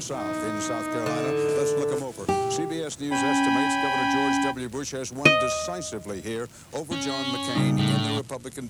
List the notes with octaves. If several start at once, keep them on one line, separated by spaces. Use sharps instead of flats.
D#4
D3
G4
C#4 G5 G#5 B5
D#5
C#4
C#3 G3 D#4
A2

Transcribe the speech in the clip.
south in South Carolina. Let's look them over. CBS News estimates Governor George W. Bush has won decisively here over John McCain in the Republican